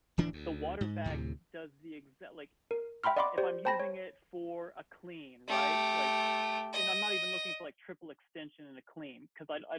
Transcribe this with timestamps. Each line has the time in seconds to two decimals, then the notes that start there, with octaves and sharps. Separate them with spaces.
0.18 D1 E3 D4
0.33 D2
0.81 G#2
1.06 D2 A2 C3
2.71 A#4
3.04 E5 G5 B5 C6 F6
3.17 D5 D#5 F#5 B5 C6 D6
3.38 G4 C5 D5
3.65 C5 G5 A5 B5 A#6
3.80 C#5
5.48 A3 G4
6.73 D#5